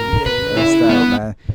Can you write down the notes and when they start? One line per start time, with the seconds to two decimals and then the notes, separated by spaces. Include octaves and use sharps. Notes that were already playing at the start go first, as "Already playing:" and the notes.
Already playing: A#4
0.26 B4
0.57 E4
0.89 B3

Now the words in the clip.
Yeah, you know, That's you that, know. man.